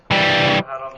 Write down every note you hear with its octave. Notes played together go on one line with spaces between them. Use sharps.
E3 G3